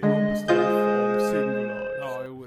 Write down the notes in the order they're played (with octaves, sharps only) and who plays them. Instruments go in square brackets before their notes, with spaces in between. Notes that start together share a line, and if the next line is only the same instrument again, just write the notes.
[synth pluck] D3 G#3 [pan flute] D#5
[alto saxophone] G#3 [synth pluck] F4 D#5 G6 [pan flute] C5